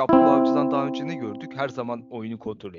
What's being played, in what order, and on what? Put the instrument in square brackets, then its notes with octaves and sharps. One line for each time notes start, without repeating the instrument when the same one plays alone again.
[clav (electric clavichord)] C4 E4